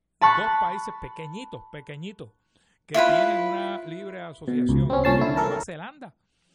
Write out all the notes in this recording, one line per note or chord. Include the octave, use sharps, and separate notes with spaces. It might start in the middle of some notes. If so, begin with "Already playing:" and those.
A5 B5 C#6 F#6
E4 F4 B4 B5
B2
C#2
C4 C#4
C2 A#2 C#4 A5 C7
D3 E4
A4 A#4 A5